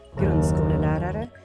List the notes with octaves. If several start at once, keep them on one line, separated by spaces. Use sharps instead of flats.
F#1 D#2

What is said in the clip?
grundskolelärare